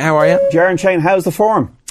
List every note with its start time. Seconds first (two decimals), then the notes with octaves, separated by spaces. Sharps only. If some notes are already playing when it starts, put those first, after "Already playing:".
0.20 C#5